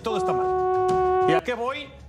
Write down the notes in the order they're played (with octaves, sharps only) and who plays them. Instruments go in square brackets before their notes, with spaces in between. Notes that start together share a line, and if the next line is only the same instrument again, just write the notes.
[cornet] F#4